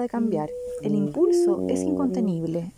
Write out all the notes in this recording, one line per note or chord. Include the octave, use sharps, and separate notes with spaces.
G#3
B4
D3
F4
F#2
F#3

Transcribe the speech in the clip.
de cambiar el impulso es incontenible,